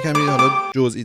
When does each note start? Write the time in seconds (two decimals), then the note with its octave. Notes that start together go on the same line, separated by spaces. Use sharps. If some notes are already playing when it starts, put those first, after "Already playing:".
Already playing: C5
0.15 D6
0.27 G4
0.39 D6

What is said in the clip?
کمی حالا جزئی